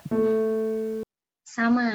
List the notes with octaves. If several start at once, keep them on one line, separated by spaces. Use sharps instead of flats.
A3